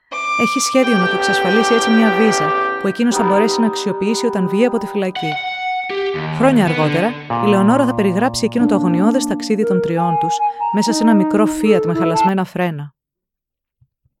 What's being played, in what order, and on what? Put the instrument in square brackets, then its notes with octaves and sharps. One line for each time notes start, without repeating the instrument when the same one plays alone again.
[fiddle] D6
[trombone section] A1 E2 G4 [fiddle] G5
[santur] G3 B3 D#4
[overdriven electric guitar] F#5
F#5
G4
D#2
B3
D3
[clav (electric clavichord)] A#2
[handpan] A#3 C#4 D4
[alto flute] A#4
G#5
A#5
D#4
A4
E4
A5